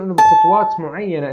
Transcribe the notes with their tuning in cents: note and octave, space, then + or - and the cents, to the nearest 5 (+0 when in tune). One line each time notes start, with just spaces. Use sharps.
A5 -20